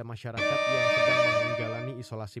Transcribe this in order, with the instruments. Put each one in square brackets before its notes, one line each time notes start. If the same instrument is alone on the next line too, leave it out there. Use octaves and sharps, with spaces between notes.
[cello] D#4 D5